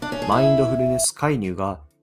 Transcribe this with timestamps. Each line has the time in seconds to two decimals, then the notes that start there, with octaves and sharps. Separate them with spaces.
0.02 D4
0.12 C#4
0.22 G#4
0.32 E4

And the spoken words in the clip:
マインドフルネス介入が